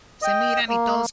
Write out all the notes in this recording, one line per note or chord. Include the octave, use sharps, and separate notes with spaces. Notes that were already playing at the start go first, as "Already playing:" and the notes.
D#5 G5
A#3